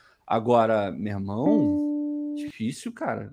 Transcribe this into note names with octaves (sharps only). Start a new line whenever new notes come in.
D4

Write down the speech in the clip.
Agora, meu irmão, Difícil, cara.